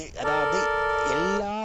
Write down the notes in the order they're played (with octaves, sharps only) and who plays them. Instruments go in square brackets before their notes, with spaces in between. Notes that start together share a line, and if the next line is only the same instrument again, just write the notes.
[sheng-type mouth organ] A4 A#4 D5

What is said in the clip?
அதாவது எல்லா